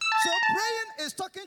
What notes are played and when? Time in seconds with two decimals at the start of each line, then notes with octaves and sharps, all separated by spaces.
0.01 E6
0.12 A5
0.22 A#6
0.32 A#5
0.43 A5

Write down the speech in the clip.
so praying is talking